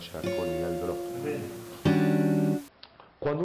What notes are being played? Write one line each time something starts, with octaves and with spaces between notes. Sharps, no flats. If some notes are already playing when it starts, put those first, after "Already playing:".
F4 C#5
D#3 G3 C#4 D4 F#4